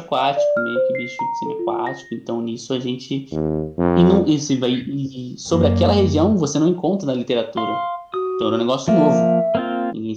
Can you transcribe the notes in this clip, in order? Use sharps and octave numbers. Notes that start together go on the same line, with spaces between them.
F5
D5
F6
C5
C7
A#5
A4
F4
A#6
D#2
F2
F#2 A#3
F5 C6
F#4 D#6
F3 A#3 E5
A#3 C4 F4